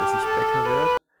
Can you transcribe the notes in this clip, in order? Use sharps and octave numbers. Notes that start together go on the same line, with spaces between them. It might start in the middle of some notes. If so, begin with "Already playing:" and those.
Already playing: G4 A5 D6 F6 G#6
A4
B4